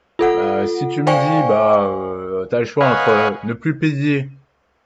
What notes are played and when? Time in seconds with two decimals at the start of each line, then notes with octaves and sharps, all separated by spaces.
0.19 F4 A4 F#5
1.07 C5 D5 F5 G5 G#5 C#6
2.81 B4 C#5 D#5 F5 F#5 G#5